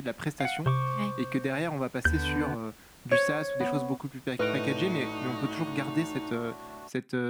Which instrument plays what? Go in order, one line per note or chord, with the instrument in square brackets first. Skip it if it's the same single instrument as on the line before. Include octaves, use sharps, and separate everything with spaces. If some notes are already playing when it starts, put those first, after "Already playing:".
[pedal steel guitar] F5 F#5
[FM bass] C3 [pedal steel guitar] C5 C#6 D6
[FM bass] D#2 [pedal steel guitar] D3 B3 G6
[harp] C#5
B3
[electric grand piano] A2 F#6 D7 [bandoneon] A3 D4 F#4 [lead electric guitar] D#4 [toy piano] B4